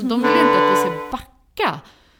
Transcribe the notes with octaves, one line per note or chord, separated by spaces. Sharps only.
D3 B4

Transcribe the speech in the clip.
Och de vill ju inte att vi ska backa